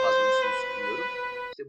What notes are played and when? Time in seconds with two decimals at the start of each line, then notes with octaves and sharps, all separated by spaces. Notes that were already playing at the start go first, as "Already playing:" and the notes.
Already playing: C5
0.42 B4